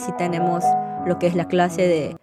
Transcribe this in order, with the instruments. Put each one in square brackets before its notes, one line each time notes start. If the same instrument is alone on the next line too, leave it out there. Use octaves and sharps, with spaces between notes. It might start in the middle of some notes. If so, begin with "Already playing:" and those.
Already playing: [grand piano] B3
[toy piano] E5 G#5
[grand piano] D#3
[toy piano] D#5 F#5
[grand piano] G#3 [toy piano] D#5 F#5
[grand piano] F#2
C#4
E3